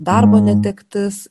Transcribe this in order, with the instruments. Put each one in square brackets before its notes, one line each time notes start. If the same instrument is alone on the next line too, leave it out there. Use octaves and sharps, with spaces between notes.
[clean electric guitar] G#2